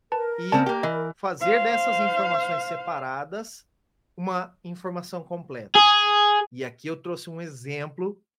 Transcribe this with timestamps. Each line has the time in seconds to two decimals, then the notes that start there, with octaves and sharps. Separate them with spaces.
0.12 A#4 B4 A5
0.52 C#3 C4 D5 A5
0.66 A#3 G4 G5
0.83 E3 D#5
1.40 C5 F5
5.76 G#4